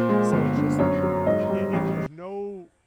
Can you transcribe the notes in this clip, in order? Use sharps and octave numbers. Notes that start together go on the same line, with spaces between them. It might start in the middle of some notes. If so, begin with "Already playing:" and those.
Already playing: A#2 C5
G#3
G1
D3
F#2 C#5
F#3
G#2 D#5
G3
A1